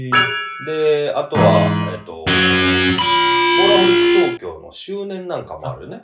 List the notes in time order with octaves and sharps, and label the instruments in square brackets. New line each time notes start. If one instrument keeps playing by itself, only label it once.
[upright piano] E6 F#6 G#6 C#7 D7 F7
G#2 E3
[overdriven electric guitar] F#2 F#3
F4 B5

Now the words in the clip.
で、あとは、えっ、と、ボーラーホリック東京の周年なんかもあるよね。